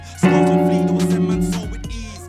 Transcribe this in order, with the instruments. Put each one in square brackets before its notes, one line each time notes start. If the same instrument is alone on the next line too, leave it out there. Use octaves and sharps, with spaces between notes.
[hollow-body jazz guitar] F3 F#3 C#4 D4 F#4